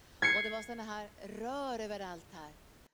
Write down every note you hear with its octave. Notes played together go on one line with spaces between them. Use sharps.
G#6 C7 C#7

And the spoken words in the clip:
Och det var sådana här rör överallt här.